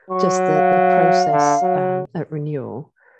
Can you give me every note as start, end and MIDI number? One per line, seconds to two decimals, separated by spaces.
0.10 1.26 54
0.10 0.37 85
0.55 1.74 77
1.32 1.54 50
1.63 2.02 54